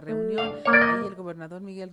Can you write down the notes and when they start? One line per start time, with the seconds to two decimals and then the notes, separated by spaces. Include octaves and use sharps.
0.09 A3
0.38 D4 F5
0.65 A#3 C#5
0.73 D5
0.81 D#5